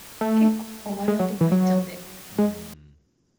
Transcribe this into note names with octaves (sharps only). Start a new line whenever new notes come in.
A3
G#3
F#3
E3
F#3
G#3